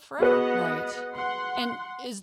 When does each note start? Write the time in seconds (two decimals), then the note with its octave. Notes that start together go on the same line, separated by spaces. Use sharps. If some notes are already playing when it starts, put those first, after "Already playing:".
0.20 B3 F#4 G#4 B4 D#5 F#5
1.15 F#5 C6